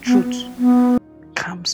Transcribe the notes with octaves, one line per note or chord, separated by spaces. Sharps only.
B3
B3